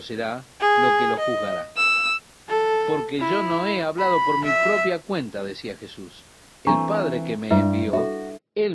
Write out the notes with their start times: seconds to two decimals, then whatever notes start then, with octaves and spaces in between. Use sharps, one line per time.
0.61 G#4
1.19 D#5
1.77 E6
2.48 A4
3.19 E4
3.98 B5
4.44 E5
6.67 E3 A3 C4 D4 A#5 C#6
7.51 G2 E4 B4 E5
7.93 F#4 A4 E5